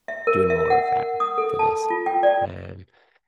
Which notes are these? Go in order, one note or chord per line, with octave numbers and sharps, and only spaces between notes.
E5
A#4
E5
F#5
D#6
A4
A5
F4
G5
D5